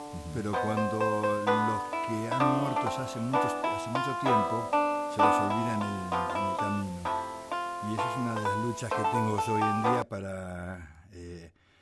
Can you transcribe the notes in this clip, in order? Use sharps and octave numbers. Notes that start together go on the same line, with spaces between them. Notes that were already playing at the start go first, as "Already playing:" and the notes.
Already playing: D3
B2 G3 B3 C5
C5
C5
C5
D3 G3 B3 B4
E4
E4
D3 F3 A3 D4
D4
C4
E3 B3 D4
E4
F4
C3 G3 B3 E4
D4
C3 E3 B3 D4
E4
F4
C3 F3 B3 F4
F4
E4
D4
C3 F3 A3 E4
F4
E3 A3 F4
C5
B4
D3 A3 C5
A4
B4
A4
G4
D3 F3 B3